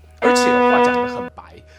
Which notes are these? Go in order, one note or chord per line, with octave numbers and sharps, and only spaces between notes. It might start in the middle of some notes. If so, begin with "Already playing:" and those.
B3